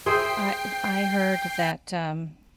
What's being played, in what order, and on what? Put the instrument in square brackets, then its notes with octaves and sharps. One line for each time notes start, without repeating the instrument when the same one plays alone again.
[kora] G#4 C5 E5 [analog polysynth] G5 C7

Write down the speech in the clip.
I I heard that um,